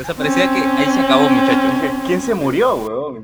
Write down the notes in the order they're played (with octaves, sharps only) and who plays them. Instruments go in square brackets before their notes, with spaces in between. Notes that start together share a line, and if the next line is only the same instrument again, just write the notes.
[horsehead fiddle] C4 C#4